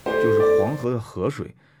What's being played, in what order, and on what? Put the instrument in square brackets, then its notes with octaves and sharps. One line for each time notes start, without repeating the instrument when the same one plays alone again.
[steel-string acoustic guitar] D3 A3 E4 G4 [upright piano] C5
[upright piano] D5